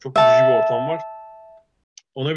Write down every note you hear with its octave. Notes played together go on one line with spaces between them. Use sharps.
E5 A5